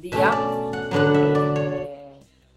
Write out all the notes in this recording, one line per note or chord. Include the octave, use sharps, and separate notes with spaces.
B2 A3 C#4 E5
D5
F#5
D3 F#3 B3 D4 F#5
E5
D5
C#5